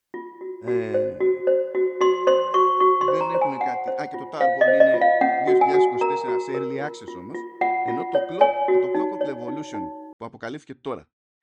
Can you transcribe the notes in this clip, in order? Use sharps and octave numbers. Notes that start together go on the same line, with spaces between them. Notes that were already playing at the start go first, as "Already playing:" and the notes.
F4
F#4
F#4
C5
F#4
C5
F#4
F#4 C6
C5 C6
F#4 C#6
F#4 C#6
C6
C5
A#5
C5
G#5
C5 F#5
C5
F4
C5 F5
D#5
C5
D#5
F4
F5
C#4 F#5
F#4
G#5
F#4
A#4 A#5
F#4
A#4
F4
F4
F4
F4 F#5
F4
C#5
C#5 G#5
F#4
D#4
C#5
D#4
D#4